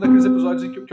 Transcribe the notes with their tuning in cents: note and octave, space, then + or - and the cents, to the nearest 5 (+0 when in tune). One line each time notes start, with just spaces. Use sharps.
C4 -45